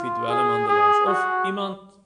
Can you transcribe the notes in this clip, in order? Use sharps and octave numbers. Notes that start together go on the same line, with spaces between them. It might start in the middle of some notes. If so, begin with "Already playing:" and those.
Already playing: F4
G#4
G#4
F#4